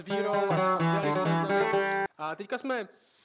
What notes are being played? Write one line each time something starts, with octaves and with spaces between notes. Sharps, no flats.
G3
G3
E3
F#3
E3
D3
F#3
E3
G3
A3
G3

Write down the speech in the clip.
vírou a co tam dělali v té zemi. A teďka jsme